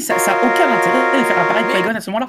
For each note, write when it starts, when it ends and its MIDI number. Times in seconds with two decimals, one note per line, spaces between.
0.10 1.87 65
0.10 1.87 66
0.10 1.87 70
0.10 1.87 73
0.10 1.87 75
0.10 1.87 77